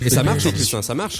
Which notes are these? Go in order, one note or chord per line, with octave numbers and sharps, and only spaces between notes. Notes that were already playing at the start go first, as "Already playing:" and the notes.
B2
C3
G2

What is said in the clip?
Et ça marche en plus, hein, ça marche.